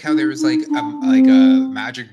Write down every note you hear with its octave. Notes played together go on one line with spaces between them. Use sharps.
D#4
D#4
D4
C4